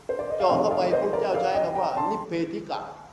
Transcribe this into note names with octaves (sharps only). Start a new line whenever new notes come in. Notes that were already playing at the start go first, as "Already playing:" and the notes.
C5
D5
D#5
F5
F2 C3 D#3 A3 D#5 G5
D5 F5
C5 D#5
A#4 D5
D5 F5
D#5 G5
G5 A#5
A5 C6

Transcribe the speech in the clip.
เจาะเข้าไปพระเจ้าใช้คำว่า นิเพธิกะ